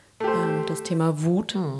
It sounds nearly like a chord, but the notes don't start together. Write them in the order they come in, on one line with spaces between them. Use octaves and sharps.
A3 G4 C5